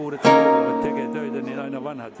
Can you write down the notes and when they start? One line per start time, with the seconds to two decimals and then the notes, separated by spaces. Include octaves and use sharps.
0.25 A#3 C#4 D#4 A#4